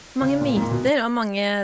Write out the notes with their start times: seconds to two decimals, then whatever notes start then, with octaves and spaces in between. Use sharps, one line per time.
0.21 C#3
0.41 A#2
0.56 G#2
0.61 A#2
0.71 B2